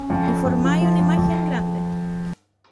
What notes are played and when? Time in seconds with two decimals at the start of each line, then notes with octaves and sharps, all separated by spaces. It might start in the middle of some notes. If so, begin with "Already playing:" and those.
Already playing: C#4
0.10 F2
0.27 F2
0.45 F2
0.64 F3
0.81 F3
0.99 F2
1.17 F2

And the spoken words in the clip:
y formáis una imagen grande,